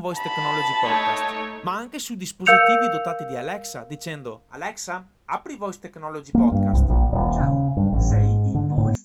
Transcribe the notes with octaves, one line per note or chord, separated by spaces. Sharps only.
A5 B5
A3 D#4 C#5
A#4 F5 E6 G6 C#7 F7
A#3
G2
C2
A#1
D#1
C#3
G2
A1
G#2
D3
A2